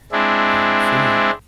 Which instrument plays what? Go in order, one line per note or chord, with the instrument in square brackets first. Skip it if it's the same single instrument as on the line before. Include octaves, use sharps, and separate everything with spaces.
[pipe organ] G#3 C4 D4 E4